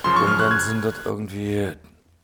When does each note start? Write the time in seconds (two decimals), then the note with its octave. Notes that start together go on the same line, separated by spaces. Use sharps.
0.04 F#2 C#3 F3 C6
0.16 C#6
0.27 F6
0.40 F#6
0.51 G#6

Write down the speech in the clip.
und dann sind dort irgendwie